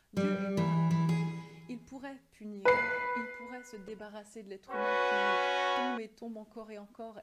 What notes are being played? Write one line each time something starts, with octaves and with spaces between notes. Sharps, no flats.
G3
E3
E3
G#4
B4 C7
C#4 F#4 B4